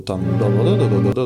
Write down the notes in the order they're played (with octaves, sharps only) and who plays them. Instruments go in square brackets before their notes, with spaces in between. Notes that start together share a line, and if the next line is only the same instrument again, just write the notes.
[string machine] A#2 G3 C#4 G4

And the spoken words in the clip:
там, да, да, да, да, да, да,